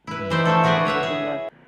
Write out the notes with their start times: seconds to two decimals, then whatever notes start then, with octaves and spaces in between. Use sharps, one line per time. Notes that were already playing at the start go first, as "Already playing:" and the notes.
0.07 E4 B4
0.30 E3 D#4 C5 D5 E5
0.45 E3 F3 A3 A4
0.64 E4 F#4 G#4 B4 C5 D5
0.85 B4 C#5 E5 F#5
1.03 G#4